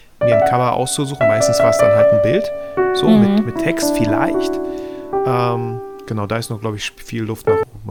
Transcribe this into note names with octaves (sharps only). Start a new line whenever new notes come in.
D5
E5
F#5
E5
D5
E5
D5
D5
F#4
E4
D4
E4
F#4
G4
A4